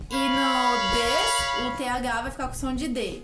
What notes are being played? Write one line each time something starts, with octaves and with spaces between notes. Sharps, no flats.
C#5 F5 B5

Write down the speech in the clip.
E no this, o TH vai ficar com som de D.